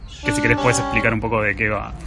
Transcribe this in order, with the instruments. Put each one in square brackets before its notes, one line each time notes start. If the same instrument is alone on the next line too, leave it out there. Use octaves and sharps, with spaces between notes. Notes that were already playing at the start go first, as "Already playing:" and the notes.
[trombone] D4
[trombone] G3 [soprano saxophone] C#4